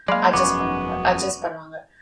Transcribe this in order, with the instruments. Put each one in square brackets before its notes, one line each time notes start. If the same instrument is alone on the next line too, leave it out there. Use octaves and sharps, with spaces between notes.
[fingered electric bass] F#3 A#3 [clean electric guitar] G#3 [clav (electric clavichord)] D5 F5 [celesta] B5 C6 C7
[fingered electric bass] E1 F3 C#4 [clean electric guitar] F#2 G#3 B3 [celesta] C#6 D6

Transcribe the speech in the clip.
அட்ஜஸ்ட் பண்ணுவாங்க அட்ஜஸ்ட் பண்ணுவாங்க.